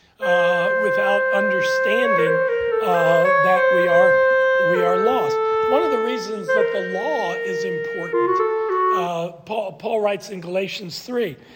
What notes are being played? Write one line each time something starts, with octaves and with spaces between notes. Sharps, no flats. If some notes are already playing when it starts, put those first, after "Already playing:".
C5
C#5
A#4
C5
A#4
A4
C5
C#5
C5
C5
A4
C5
A#4
F4
F#4
A4
F#4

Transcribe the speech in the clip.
uh, without understanding uh, that we are we are lost. One of the reasons that the law is important uh, Paul, Paul writes in Galatians 3